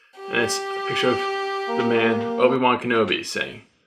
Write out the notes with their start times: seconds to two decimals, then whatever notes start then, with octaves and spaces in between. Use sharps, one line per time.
0.20 G4
1.68 A#3